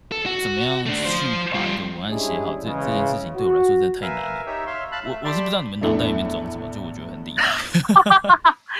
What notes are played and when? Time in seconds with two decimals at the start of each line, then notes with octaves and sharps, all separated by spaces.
0.12 A4
0.26 F#4
0.86 A3 D4
1.05 F3 C5
1.54 G3 F4
2.09 G3 G#3 C#4 D4 E4 G#4
2.64 C#3 E3 G#3
3.36 F#4
4.02 A#4 B4 E5 F5 G#5
4.46 D#4 G4 C#5 E5
4.67 C#5 E5 F5 C6
4.92 F5 A5 B5 F#6
5.05 A3 E5
5.24 G4 D5 A5 B5 C6
5.81 E2 A2 A3 D4 E4